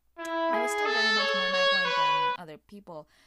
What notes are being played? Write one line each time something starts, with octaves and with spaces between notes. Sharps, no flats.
E4
G#4
A4
C#5
C#5
B4